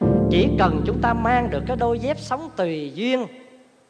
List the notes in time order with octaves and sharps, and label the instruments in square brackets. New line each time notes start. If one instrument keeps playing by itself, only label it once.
[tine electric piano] C#2 A2 D3 F3 G3 A#3